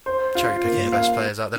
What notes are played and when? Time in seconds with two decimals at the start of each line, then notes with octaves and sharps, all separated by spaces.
0.06 C5
0.35 F4
0.64 A#3
0.92 F5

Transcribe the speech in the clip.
cherry picking Yeah. the best players out there.